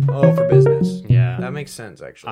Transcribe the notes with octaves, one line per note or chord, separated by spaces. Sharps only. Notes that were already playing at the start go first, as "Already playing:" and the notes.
Already playing: C#3
B4
E3 C#5
C#5
C#3 G4
A#4
F#3
B2
F#3